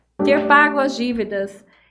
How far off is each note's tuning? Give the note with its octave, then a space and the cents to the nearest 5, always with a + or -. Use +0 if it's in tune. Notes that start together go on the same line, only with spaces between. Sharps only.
A3 +0 D4 +0 G4 -10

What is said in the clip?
ter pago as dívidas